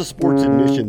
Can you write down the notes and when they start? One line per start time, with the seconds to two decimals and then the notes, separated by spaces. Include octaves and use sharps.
0.22 C#3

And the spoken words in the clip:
a sports admission